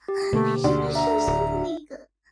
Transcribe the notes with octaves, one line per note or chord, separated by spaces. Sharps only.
G4
B2 D3 A3 A#3
D2 F#4 D5 C6
E5 A#5
D1